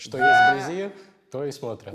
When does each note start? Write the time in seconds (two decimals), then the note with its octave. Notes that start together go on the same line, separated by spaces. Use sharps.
0.21 F#5